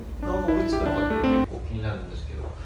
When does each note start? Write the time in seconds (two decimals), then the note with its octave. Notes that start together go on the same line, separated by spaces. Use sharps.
0.23 D4
0.48 E4
0.73 G4
0.85 D4
0.98 D4
1.10 A3
1.24 C4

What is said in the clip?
側が追いつくのかっていう結構気になるんですけど